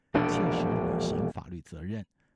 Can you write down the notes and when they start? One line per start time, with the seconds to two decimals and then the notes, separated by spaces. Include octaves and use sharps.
0.14 E1 A#1 B2 D4